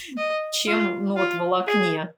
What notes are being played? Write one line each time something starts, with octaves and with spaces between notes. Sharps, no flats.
D#5
F4
F4
G#4